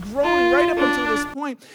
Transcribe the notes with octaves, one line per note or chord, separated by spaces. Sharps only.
F4
D4